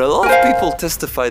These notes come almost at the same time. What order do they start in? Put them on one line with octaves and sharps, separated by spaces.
A#4 G#5 C5 F5